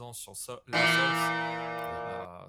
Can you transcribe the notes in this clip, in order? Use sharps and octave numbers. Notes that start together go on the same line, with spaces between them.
A#2 E3